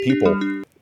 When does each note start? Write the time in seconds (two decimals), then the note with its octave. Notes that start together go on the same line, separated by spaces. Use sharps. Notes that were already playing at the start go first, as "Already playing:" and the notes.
Already playing: G4
0.10 D4
0.25 G3
0.41 D4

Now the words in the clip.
people